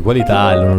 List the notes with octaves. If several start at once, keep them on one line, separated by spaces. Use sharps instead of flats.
F5
G#2 G3 C4 D#5
C#5
D#5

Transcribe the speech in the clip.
qualità, e non